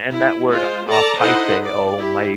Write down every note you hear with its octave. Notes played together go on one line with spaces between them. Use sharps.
E4
G#3 F4 C5
A4 D5 A5 A#5
D#4 E4 A4 C5 D#5 F#5
D5
E4 G4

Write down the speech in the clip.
and that word uh, apaitheo may